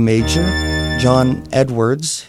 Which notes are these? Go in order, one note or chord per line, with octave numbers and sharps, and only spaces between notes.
D#2 D#3 A6